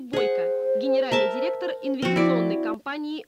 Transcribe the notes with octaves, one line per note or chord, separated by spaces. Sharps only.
G#4 C5 F#5
A#4 E5 A5
F3 C4 F#4
E4 D5